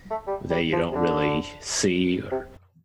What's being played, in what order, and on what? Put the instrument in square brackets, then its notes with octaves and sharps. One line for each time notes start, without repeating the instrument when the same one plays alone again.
[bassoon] A3
G3
G3
F3
C3
D3
C3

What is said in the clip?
that you don't really see or